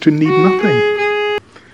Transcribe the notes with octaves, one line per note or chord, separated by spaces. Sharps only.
F#4
G#4
G#4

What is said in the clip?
to need nothing?